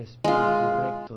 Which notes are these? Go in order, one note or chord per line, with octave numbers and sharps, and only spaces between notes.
G#3 F4